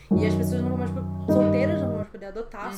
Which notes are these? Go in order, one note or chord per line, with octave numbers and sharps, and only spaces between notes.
F#2 D#3 F#3
G2 D#3 G3 A#3 D#4